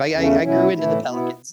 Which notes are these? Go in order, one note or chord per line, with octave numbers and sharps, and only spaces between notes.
E2 C#3 A3 C#4
B2 F#3 C#4 E4
A2 E3 A3 E4
B2 B3 E4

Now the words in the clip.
I, I, I grew into the Pelicans.